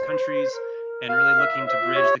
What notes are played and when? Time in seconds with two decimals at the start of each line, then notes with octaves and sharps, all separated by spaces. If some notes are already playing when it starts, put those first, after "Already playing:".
Already playing: C5
0.52 A#4
1.09 F5
1.38 E5
1.59 C#5
1.66 C5 E5
1.80 F4
1.95 G4 C#5